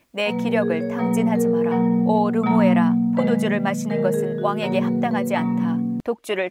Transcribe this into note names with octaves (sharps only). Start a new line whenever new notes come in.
B2 F#3 A#3 B4
A#4
G#4
C#5
B2 F#3 A#3 B4
A#4
B2 F#3 A#3
B2 F#3 A#3
D#3 G#3 B4
D#3 G#3 A#4
G#4
F#4
B2 F#3 A#3 C#5
B4
B4
B2 F#3 A#3 C#4